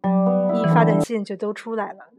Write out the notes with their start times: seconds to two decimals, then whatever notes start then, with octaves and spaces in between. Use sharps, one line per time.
0.04 F#3 G3
0.26 B3
0.49 E4
0.64 E3
0.71 D3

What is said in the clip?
一发短信就都出来了。